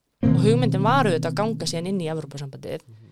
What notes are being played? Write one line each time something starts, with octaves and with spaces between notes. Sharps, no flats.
B2 D#3 A#3 C4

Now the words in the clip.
og hugmyndin var auðvitað að ganga síðan inn í Evropasambandið